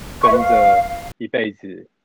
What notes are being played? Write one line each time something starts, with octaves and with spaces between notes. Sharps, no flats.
C#6
E5
B4
F5